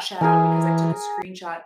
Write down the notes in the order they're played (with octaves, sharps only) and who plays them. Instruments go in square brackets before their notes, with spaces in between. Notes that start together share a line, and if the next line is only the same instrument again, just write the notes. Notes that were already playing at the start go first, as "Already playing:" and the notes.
[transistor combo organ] E3 [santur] G#4 A#4 G#5